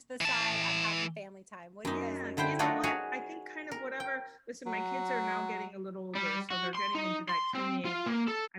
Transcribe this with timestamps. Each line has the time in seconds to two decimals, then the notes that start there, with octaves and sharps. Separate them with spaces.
0.21 E3 A5
1.85 F#2 D#4
2.37 D3 E4 C5 G5
2.59 A3 D4 D#4 F4 F#4 A#4
2.83 F#4 G#4 C#5 F5 G#5
3.71 A#4
4.00 G5
4.66 F#3
6.15 G3
6.50 F#4
6.75 C6
6.95 D#4
7.29 C6
7.55 C4
7.85 F4
8.06 A#3
8.28 A4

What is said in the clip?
to the side, I'm having family time. What do you yeah, guys like to you do? know what? I think kind of whatever. Listen, my kids are now getting a little older, so they're getting into that teenage I